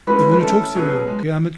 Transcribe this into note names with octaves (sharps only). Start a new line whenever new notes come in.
A2 G#3 C#4 B4
B4
A3 C#4 E4 A4
B2 F#3 C#4 G#4 B4
G#3